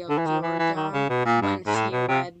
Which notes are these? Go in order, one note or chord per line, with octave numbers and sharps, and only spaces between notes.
D3
E3
D#3
E3
E3
D#3
C#3
B2
A#2
G2
G#2
A2
B2
C3